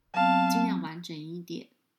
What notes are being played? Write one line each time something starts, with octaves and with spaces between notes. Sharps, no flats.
F#3 B3 C4 F5 A5